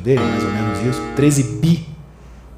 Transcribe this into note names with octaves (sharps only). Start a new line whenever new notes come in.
A#2 D#4 G#4